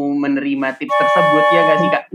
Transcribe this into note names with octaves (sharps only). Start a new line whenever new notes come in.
D5 G#5 C#6